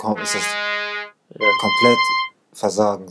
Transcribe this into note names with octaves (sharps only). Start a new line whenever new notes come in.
G#3
C6